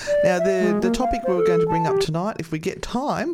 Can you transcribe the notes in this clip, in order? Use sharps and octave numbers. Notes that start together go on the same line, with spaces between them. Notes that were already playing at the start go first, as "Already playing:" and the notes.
D5
E5
G#3
A#3
F5
C5
A4
A5
G4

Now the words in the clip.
Now, the, the topic we were going to bring up tonight, if we get time,